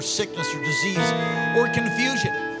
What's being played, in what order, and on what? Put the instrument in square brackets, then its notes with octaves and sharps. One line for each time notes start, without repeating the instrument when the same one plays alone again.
[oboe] B4
B5
[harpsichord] E3 A#3 [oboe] B3
[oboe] G#4
G#5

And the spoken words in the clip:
sickness or disease or confusion.